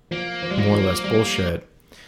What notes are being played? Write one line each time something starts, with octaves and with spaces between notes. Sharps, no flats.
F3 A#3
F3
G3 G#3
F3 A#3
F3
G3 A#3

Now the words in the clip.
more or less bullshit,